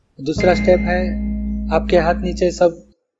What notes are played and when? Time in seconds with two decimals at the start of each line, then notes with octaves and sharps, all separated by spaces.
0.36 A#1 G#3 C7